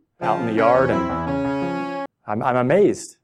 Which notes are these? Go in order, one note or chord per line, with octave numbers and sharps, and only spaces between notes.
C#3 F3
C4
C#3 C#4
E2
C4 E4
E2
C#3 C#4
C#3
F3
F3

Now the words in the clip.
out in the yard and I'm, I'm amazed.